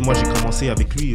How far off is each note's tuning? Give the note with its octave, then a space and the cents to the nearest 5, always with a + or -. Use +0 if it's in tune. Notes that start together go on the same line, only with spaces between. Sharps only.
A#3 +0 D4 +30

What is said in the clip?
Moi, j'ai commencé avec lui.